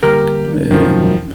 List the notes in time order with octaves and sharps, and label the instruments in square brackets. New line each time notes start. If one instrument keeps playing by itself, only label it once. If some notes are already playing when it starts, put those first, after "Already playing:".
[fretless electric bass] D3 G3 A#3 [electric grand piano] G4 [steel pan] A#4
[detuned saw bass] F#2 [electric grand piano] D#3 F3